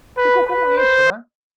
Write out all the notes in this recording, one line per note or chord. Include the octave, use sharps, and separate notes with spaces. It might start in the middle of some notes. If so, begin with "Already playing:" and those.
B4
B4
C5